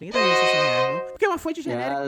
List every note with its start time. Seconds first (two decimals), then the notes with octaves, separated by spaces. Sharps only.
0.15 F#4 C5 D#5